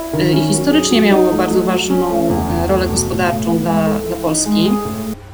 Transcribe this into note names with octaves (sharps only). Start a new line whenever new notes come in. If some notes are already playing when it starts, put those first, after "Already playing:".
Already playing: E4
D#3
C#4
F#3
G#4
F#3
D#4
A3
F#3
F#3
C#4
A3
E2
E2
A3
B2
A2
A2
B3
G#3
A4
E3
D#4
G#3
G#4
A2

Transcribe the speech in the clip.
i historycznie miało bardzo ważną rolę gospodarczą dla, dla Polski,